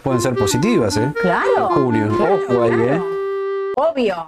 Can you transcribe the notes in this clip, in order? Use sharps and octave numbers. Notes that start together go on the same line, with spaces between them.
F4
G4
D4
F4
D4
A#4
G4
F4
D4
F4
A#4
G4
G4
F4
G4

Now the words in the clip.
pueden ser positivas, ¿eh? Claro. En junio. claro, Ojo ahí, claro. ¿eh? Obvio.